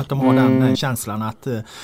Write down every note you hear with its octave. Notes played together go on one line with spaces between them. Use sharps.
C3